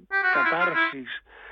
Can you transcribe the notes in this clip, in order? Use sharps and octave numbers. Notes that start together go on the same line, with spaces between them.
G4
F#4
F4
E4
F4
E4